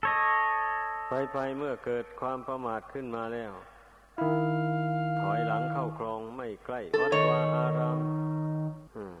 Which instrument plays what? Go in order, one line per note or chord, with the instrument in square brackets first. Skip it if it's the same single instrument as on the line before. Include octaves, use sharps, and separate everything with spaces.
[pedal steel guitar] A4 C#5 D#5
[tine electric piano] D#3 E4 [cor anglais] F5
[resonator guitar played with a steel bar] A4
[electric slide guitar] D#3 D#4 [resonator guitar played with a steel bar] C#5